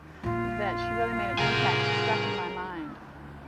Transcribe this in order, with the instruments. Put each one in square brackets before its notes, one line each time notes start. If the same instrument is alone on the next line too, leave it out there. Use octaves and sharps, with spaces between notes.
[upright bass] A#1 A#2 [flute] F4
[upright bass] A1 C3 [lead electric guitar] G2 G#5 [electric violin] G#4 A#4